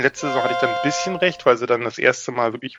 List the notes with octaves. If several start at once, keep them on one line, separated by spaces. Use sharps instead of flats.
C5 F5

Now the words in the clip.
Letzte Saison hatte ich dann ein bisschen recht, weil sie dann das erste Mal wirklich